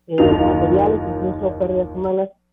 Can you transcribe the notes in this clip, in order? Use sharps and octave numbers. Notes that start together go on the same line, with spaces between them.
F#1 D#2 D#4 F4 F7